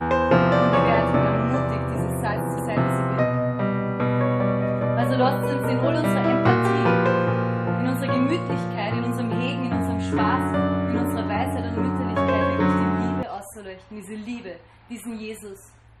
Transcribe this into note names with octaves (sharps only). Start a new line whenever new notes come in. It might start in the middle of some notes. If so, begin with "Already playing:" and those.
Already playing: E2
C5
C3 F3 C5
D5
E2 C#5
D5
C3 F3 D5
D5
E2 D5
C3 F3
E2
C3 F3
B2 D#5
G3
B2
C#5
G3 D5
D#5
B2 D5
C#5
G3 B4
B4
B2 A#4
E4
G3
E4
A#2 F#4
G4
F3 B4
C5
A#2
F3
A#2 C#5
F3
A#2
F3
F#2
D3 F#3
F#2 D5
D3 F#3
F#2
D3 F#3
F#2 C#5
C5
C#5
D3 F#3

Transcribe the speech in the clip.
Und ich werde ermutigt, dieses Salz zu sein, das ich bin. Also lasst uns in all unserer Empathie, in unserer Gemütlichkeit, in unserem Hegen, in unserem Spaß, in unserer Weisheit und Mütterlichkeit wirklich die Liebe auszuleuchten, diese Liebe, diesen Jesus.